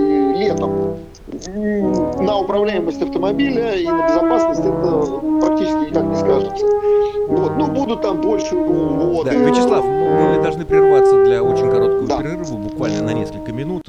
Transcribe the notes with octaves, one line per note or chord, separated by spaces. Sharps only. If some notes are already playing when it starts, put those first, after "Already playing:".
Already playing: G4
G2 E3
E2 B2 D#4
C#4
G#3
C#4
C#2 C#3 E3
E4
E4
C#2 C#3 E3 D#4
C#4
D#4
G2 E3 E4
G4
G#4
G2 D#3 G4
D#4
E2 D#3
B3
G4
G2 D#3
G4
G#2 E3 G4
D#4
G#2 D#3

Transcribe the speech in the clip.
и летом на управляемость автомобиля и на безопасность это практически никак не скажется. Вот. Ну, будут там больше уводы. Да, Вячеслав, э, мы, мы должны прерваться для очень короткого да. перерыва, буквально на несколько минут.